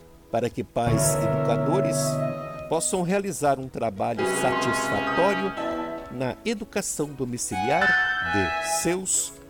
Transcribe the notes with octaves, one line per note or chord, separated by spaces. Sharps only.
B2 D3 E3 A#4 C#5 E5
D#5
C#2 C3 F#3 C#4 G#4 B4
C6
D#6 G6
E2 E4 E5 A5
F#5 G#5
E6 F#6 G6 A6
E5 G#5